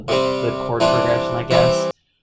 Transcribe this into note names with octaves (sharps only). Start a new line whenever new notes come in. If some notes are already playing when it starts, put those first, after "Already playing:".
C3 G3 C4
E3 G3 C4 D4
E3 G3 C4 E4